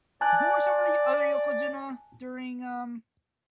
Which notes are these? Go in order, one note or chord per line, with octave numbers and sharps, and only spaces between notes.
D5 G#5 A5 F#6